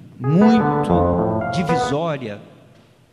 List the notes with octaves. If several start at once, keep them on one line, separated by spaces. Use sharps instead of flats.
G#4
B3
D3
F2
A2
F5
B3